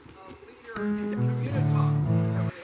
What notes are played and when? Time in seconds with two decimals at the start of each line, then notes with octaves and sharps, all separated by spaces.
0.76 G#3
1.15 B2
1.49 A2 D3
2.04 A2 E3